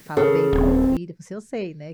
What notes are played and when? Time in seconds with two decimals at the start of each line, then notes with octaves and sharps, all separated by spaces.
0.17 C#3 A4 A#4
0.53 D#1 C4